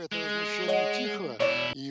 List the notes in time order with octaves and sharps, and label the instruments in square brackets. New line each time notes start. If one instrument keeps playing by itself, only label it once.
[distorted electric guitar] G#3
[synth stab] C#5 D#5 F#5
[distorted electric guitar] B2 E4 [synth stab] C#5 D5